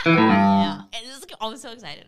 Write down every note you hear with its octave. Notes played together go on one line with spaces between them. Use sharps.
E3
A2
G2